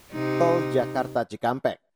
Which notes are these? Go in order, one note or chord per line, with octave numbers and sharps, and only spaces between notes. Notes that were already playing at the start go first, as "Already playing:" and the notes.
C3 D#4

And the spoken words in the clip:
Tol Jakarta Cikampek.